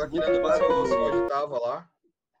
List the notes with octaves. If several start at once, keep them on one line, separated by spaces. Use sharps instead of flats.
D#5
F4 C#5
D#5
A#4
C#5
B4
A#4
C#5
F4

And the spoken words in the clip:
Tava querendo ver se eu, se eu agitava lá.